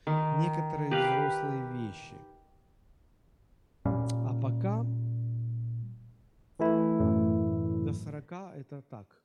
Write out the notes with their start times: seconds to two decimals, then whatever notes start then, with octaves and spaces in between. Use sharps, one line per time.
0.07 D#3
0.91 G4 B4 F5
3.86 A#2 G3 A#3 C#4
6.59 E3 A3 E4
7.00 F#2 A2